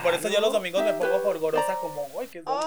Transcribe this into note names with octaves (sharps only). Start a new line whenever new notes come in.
D#4 G4 E5
G4 B4 C#5
C5 D5 A#5